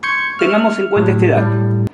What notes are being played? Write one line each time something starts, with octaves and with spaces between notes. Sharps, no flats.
C6 C#6 G6 G#6 C#7
E5 C#6 F6
A2 F#3 G4
A2 G3 A3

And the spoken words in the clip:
Tengamos en cuenta este dato.